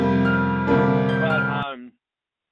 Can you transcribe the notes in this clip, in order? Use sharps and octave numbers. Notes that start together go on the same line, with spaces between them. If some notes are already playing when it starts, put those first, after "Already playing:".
Already playing: F2 C3 G3 A#3 G6
F6
D2 C3 G3 A#3 D4
G6
F6